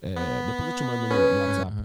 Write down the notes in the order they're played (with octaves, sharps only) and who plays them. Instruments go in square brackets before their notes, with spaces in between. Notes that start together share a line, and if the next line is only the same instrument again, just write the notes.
[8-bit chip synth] B3
[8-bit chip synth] C#4 [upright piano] B4